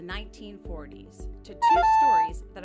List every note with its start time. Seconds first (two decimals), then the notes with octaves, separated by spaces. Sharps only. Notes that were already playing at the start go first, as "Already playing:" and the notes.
1.62 A#5
1.69 A5
1.76 F5
1.83 A5